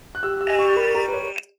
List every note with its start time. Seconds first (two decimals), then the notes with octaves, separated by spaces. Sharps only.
0.15 F#6
0.23 G4 E6
0.41 E6
0.59 C#6
0.76 A#4 B5
0.94 G4 A#5
1.08 B4
1.13 C#5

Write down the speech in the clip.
Um,